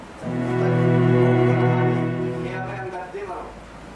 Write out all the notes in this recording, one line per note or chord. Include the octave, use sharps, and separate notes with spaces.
B2 E3 F#4